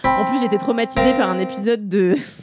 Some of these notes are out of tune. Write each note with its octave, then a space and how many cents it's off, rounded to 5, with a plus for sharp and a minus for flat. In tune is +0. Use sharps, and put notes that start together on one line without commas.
C4 +10 B5 +0
C4 -10 A#4 +20 F5 -25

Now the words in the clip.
En plus, j'étais traumatisée par un épisode de.